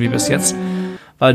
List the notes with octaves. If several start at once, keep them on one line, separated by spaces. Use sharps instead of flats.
C4
D4
C4
F#3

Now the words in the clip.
wie bis jetzt, weil